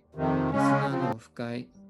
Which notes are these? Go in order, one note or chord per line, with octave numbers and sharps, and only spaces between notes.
F2 C3 D#3
C#3 G#3 C#4
C#3 F3 C4